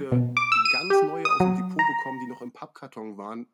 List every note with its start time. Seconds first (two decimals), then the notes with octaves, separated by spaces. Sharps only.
0.12 B2
0.37 D6
0.52 E6
0.65 D#7
0.90 G4
1.25 D#6
1.40 F#3
1.79 A#5